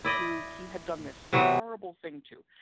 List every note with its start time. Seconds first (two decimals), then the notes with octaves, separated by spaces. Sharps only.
0.05 E4 D5 D#5
1.33 C3 E3 F#3 B3